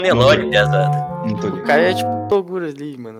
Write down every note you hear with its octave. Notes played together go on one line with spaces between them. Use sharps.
D2
D3
F3
G#4
A#3
G#2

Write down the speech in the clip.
Nelore, tô O. Caio é tipo Toguro ali, mano.